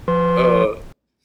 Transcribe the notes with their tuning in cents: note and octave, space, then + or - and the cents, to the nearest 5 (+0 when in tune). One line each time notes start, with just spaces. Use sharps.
F3 +0 B4 +25 C6 +15